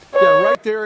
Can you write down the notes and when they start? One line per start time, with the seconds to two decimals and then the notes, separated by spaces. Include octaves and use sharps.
0.14 C#5